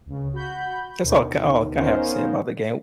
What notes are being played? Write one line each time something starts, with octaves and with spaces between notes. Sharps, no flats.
C#2 C#3
F#4 B5 G6
D2 B2 D#3
B3 C#4 D#4 F4 A#4 C5